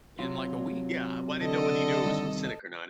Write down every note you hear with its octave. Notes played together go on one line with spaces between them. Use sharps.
C3 F#3 F4
D3 A4 D#5
G2 C3 D#3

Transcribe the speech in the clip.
in like a week. Yeah, well, I didn't know whether you knew it was with Cynic or not.